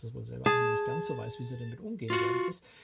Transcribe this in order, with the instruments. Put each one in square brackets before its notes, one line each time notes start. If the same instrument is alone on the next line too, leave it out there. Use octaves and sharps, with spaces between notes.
[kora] G#4 [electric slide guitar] A5
[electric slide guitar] F4 F#4